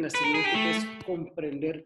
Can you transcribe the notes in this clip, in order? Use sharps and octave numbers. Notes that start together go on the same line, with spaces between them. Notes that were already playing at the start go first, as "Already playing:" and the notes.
B4
A#4
G#4
G4
A3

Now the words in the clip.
la semiótica es comprender